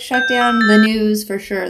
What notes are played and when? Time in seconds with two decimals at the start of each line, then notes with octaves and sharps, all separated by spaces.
0.14 G6
0.41 E6
0.61 A6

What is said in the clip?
Shut down the news for sure.